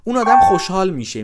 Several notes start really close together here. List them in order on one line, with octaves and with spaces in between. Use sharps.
C#6 G5 A5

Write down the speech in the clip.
اون آدم خوشحال میشه.